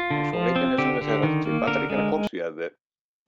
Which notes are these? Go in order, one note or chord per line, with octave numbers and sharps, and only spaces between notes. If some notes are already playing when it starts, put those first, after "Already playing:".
Already playing: F4
D3
F3
C4
D3 G4
D3
D#3
A#3
D3 A#4
G#3